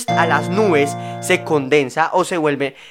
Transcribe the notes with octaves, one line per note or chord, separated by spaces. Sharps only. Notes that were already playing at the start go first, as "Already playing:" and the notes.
A#2 F3 F5